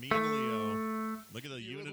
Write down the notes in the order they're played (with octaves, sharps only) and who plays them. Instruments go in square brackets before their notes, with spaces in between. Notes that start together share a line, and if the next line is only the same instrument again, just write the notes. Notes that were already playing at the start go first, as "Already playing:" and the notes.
[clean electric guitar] A3